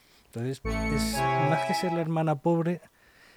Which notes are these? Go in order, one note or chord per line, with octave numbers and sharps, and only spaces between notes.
A1 A3 C#7
C3 E4 C#5 G#5
E5